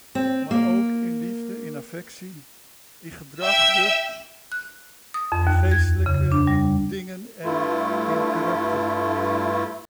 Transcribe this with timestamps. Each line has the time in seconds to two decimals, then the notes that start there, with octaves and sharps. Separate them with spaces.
0.15 C4
0.51 A#3
3.41 E5 G5 E6
4.52 F#6
5.14 D#6
5.32 F2
5.47 D#2
5.71 G#6
6.06 C#3
6.32 D4
6.47 G3
7.44 G2 A3 E4 F4